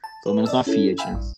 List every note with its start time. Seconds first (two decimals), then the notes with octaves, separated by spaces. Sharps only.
0.04 A5
0.26 B4
0.46 D5 D#5 A5 E6
0.67 C#4 E4 A4
0.98 E5 F5 G5 G#5 B5 E6
1.12 A1 G2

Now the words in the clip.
pelo menos na Fiat, né?